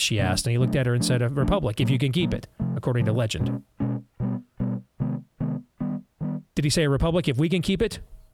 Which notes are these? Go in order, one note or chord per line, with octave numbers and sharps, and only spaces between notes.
B2 F#3 A3 D4
B2 F#3 A3 D4
F3 A3 D4
F3 A3 D4
A#2 F#3 A#3
A#2 F#3 A#3
C3 F3 A3
C3 F3 A3
B2 G#3 C#4
B2 G#3 C#4
B2 G3 B3
B2 G3 B3
C3 D#3 G#3 B3
C3 D#3 G#3 B3
D#3 G3 B3
D#3 G3 B3